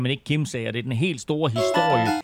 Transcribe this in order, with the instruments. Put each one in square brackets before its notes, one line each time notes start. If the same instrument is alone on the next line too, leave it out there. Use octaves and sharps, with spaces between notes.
[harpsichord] E4 C#5 C6 [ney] F#4
[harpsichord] D4 [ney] F5 [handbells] A5 B5 A6
[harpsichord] F2
[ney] D#4 [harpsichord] F5 F#5 G#5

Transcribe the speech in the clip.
man ikke kimse af, det er den helt store historie